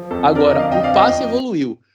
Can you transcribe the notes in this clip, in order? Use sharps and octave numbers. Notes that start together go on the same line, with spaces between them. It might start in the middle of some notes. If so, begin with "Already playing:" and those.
Already playing: F3
F2 A4
D3 A#4 D5
D#5
F2 D5 F5
D#5 G5
F3 D5 F5
D#5 G5
F2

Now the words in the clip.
Agora, o passe evoluiu,